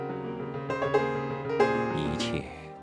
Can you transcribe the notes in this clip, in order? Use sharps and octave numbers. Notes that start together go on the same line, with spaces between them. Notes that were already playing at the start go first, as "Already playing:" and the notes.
Already playing: C#3 F#4 A#4
F#3
A#3
C#3
C#3
C#3 C5
C#3 C#5
G#4 C5
A#3
C#3
C#3
C#3 A#4
A#2 G#4 C5
A#2
F#3
A#2
A#2